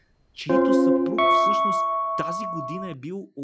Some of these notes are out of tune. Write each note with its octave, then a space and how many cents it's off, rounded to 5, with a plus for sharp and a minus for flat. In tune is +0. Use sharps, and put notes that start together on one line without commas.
C#4 -40 F4 +0 C5 -20
E5 -5 C#6 +0